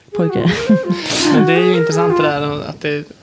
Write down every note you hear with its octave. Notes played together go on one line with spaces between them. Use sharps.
G#4
F#4
F4
G#4
A#4
C5
F4
D#4
D#4
F4
F#4
G#4
A#4
G#4
F4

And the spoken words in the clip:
pojke. men det är ju intressant det där att det,